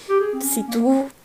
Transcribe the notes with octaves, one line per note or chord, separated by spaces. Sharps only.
G4
G#4
C4
C#4
A#3